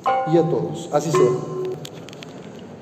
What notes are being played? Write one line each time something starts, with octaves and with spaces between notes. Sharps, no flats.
C5 G5 C6
F#4 C6